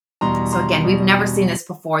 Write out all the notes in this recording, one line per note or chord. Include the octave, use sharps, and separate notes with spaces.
E2 B2 G3 A#5 C6
A#5 C6
B2 G3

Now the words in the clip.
So, again, we've never seen this before.